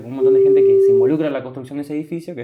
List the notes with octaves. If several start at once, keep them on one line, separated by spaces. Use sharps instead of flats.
G4